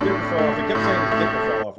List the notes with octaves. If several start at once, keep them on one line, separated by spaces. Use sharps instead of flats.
A2 D4
A3
A2
A3